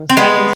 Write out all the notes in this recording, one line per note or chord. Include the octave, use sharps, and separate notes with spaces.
C4
G#3 B3